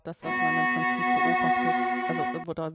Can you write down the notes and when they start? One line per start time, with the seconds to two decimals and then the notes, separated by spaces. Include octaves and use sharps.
0.24 B3 F#4